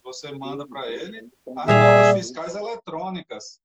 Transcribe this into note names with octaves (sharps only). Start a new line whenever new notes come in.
A#2 G3 G#4 E5 F5